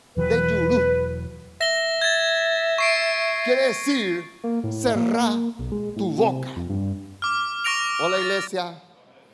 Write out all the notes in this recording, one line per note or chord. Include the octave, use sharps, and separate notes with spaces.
E1 E3 F#3 B4
E5 A#6 G7
G#6 A6
C#6 C7 D7
A#3
A2
A#3
B1
G#3
A2
C3
F2
G2
D6 F6
C#6 F6 A#6 D7 F7
F6 A6